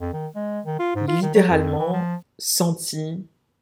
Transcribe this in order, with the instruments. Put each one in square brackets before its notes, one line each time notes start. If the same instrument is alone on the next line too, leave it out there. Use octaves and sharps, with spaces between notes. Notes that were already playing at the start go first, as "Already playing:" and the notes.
[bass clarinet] F2
D#3
G#3
D#3
F4
G#2
F4
D#3
F#3
F2
E3
F3